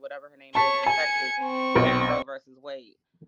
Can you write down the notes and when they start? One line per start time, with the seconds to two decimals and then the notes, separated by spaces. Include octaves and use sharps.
0.55 C#5 A5 C#6 B6
0.86 G#5 G#6 C#7
1.42 C4 C#6
1.75 B1